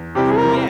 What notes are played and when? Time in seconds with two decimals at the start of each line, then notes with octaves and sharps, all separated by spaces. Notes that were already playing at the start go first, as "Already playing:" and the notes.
Already playing: E2
0.15 C3 G3 C4 E4 G4
0.31 G#4
0.37 A#4